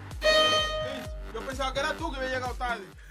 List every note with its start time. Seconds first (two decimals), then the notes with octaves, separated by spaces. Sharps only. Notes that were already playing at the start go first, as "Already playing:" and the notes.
0.23 D#5